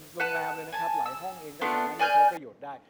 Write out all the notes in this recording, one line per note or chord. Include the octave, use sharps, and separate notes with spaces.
B4 F#5 A5 F#6
G#5 A5
E6
A3 B3 D4 F4
D5 G#5 F6 G6